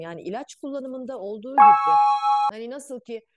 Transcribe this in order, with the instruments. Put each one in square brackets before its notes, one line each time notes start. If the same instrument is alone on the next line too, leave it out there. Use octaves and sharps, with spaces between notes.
[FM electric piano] G#5 C#6 E6